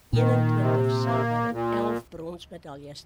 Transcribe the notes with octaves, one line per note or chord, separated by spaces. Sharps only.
A#2 D#3
C3
A#3
A#2